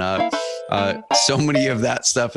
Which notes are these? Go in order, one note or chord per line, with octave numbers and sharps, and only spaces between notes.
A#3 E4 E5 F5
A4 B4 C5 E5
A3
D5 F5 G5 G#5 A#5
D#5